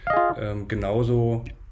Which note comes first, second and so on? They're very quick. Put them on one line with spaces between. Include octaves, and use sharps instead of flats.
F5 D#5 G#4 F4